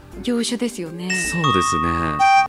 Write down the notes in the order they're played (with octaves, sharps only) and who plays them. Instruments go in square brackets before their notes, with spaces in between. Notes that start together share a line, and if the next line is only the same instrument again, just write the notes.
[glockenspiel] A#6 E7
C#6 D#6
[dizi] G5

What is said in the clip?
業種ですよね。そうですね、